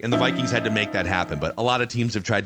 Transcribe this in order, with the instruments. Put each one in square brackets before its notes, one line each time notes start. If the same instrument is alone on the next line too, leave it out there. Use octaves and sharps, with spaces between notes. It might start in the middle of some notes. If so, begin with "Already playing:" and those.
[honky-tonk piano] F3 C#4 D#4 E5